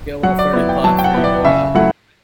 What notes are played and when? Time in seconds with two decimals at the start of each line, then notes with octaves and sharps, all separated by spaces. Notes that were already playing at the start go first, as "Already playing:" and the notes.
0.23 F#3 F#5
0.39 D5
0.53 B3 E4
0.69 G5
0.84 F#3 A5
0.99 G5
1.04 F#5
1.14 B3 E4
1.24 D5
1.44 C#3 E5
1.75 F#3 A3 E4 F#5